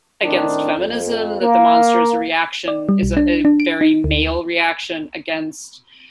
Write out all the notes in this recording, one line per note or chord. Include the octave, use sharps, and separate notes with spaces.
A2 D#3 C4 D4
F2
A#3
D5
G3
B1
D4
D4
D7
D#4
D2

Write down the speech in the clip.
against feminism, that the monster is a reaction, is a, a very male reaction against